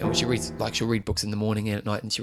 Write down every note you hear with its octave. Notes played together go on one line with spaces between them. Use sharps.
D#2 E3 F3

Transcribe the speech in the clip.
And she reads, like, she'll read books in the morning and at night, and she